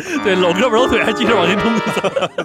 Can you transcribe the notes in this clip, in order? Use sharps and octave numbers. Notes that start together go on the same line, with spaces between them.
G#2 D4 D6
F4 G#4 A6
A2 G3 A#3 C#5 E5
E4 A#4 D5 D#5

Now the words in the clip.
对搂胳膊搂腿还继续往前冲。